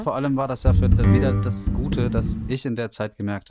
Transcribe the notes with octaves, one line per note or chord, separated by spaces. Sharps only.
F#2
A2
G2
G2
A2
A2